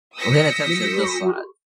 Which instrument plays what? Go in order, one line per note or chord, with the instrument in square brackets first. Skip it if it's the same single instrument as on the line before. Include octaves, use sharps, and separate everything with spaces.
[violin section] D#6 E6 G6 A#6 B6 C#7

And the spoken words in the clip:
وهنا تمشي القصة عاد.